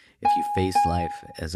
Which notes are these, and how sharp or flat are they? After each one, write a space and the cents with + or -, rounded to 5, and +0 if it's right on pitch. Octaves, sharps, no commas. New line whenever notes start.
G#5 -10
G#5 -25